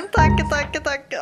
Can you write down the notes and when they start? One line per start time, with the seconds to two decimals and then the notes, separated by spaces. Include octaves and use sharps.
0.17 C#2 F#2 A#5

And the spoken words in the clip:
Danke, danke, danke, danke.